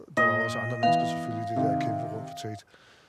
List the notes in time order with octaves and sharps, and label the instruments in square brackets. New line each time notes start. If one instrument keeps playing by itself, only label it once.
[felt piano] A#2 [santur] D#5
[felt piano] E3 B3 [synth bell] F5
[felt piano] C3 D#3